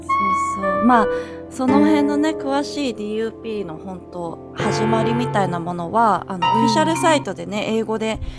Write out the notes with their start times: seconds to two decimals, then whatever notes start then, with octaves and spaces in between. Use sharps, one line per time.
0.09 C#6
0.62 D5
0.92 B4
1.68 G#3 D4
4.59 G1 C#3 E3 F4 A4
6.42 C3 A#5 B5
6.93 C4 C#4 F4